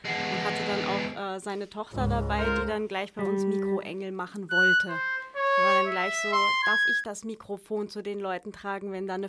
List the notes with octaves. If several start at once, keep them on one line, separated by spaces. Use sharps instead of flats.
G#3 B3
C#2 G#2
F4 A#4 C5
G3
F#6
C5
C#5
E5
C6
G#6